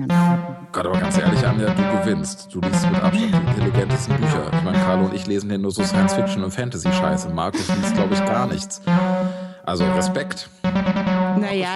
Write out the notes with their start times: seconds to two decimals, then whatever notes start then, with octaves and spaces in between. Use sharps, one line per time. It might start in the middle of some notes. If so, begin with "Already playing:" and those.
0.10 F3
0.94 F#3
1.04 G3
1.14 F#3
1.26 F3
1.36 C3
1.46 B2
1.67 F#3
1.79 G3
2.63 F#3
2.73 F3
2.84 F3
2.94 F#3
3.04 F#3
3.33 E3
3.47 B2
3.61 A#2
3.75 B2
3.90 C3
4.10 C#3
4.22 D#3
4.31 D3
4.53 E3
4.74 F#3
5.79 G3
5.94 F#3
6.00 G3
6.85 F#3
7.69 F#3
7.83 G3
7.97 F#3
8.12 G3
8.87 F3
8.96 F#3
9.80 F#3
10.64 F#3
10.75 G3
10.86 F#3
10.96 G3
11.07 F#3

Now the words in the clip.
ganzen Tag mache. Gott, aber ganz ehrlich, Anja, du gewinnst. Du liest mit Abstand die intelligentesten Bücher. Ich meine, Carlo und ich lesen hier nur so Science-Fiction und Fantasy-Scheiße. Markus liest, glaube ich, gar nichts. Also Respekt. Naja,